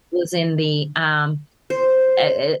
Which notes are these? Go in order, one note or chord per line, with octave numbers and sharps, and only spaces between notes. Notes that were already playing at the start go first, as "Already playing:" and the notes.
C5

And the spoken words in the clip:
was in the um, a,